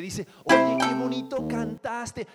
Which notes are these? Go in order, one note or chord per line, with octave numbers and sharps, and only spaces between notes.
C3 E4 G4 C5
A4 G5
D#2